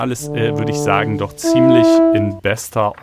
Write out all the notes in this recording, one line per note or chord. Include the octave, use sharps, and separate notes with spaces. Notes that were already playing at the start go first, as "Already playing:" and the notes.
D3
E4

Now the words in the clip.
alles, äh, würde ich sagen, doch ziemlich in bester